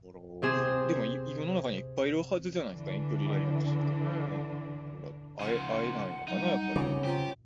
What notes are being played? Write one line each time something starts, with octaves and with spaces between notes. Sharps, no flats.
C3 C4 G#4 E7
D3 E3 D4
C#3 F3 F#5
F#3 G3 D#4
C#3 C4 F4 F#5 D6
F4 G4 C5 A#5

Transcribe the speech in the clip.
でもい世の中にいっぱいいるはずじゃないですか、遠距離あ恋愛りますよね。ねほら、会え、会えないのかな、やっぱりみんな。